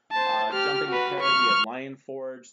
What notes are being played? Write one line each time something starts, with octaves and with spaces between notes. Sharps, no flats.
C5 A5
G4 F6
F#4 B4
C#6 F6